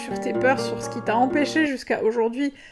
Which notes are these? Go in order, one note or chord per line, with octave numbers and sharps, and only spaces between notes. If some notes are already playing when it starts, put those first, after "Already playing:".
Already playing: A#3 C#4
G3
A#2
A#3
C#4
G3
A#2